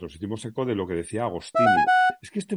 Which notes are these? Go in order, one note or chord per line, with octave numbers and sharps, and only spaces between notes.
E5
F#5
G#5
F#5